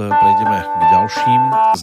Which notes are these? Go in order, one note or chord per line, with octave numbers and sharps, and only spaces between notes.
D4 A5
D4 G5
D4 A5
D4
A3